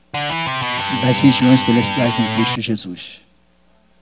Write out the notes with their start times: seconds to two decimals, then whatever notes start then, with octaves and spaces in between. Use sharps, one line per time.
0.14 D3
0.29 E3
0.46 C3
0.62 B2
0.77 G2
1.42 G2
2.05 A2
2.38 B2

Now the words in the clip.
das regiões celestiais em Cristo Jesus.